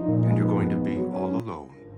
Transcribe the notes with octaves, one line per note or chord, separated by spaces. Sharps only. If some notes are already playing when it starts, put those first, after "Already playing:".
Already playing: F3 D#4
A#2
G#3
B3
G#2
G#2
F#3
C#4